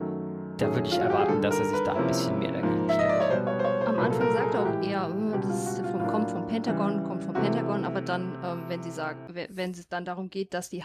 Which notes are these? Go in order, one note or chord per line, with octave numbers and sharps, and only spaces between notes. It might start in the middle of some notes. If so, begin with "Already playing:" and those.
Already playing: F#2 D#3 F#3 A3
F#2 D#3 F#3 A3 C#4 G#4
F4
F#4
G4
G#4
D#2 D3 G3 A4
A#4
B4
C3 F3 A#3 C#4 E4
G#2 F3 A#3
E5
D#5
D5
C#5
B2 G3 B3 C5
C#5
C5
C#5
C5
C2 A#2 F#3 A#3 B4
A4
A#4
G#4
A4
F#4
A2 E3 G#3 G4
C#2 B2 G3 G4
F4
F#4
F4
A2 F#3 A#3 D4 F4
C#3 E3 G3
C3 E3 A3 F#4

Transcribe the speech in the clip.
da würde ich erwarten, dass er sich da ein bisschen mehr dagegen stellt. Am Anfang sagt er auch eher, äh, das ist vom, kommt vom Pentagon, kommt vom Pentagon, aber dann, ähm, wenn sie sagt, we- wenn es dann darum geht, dass die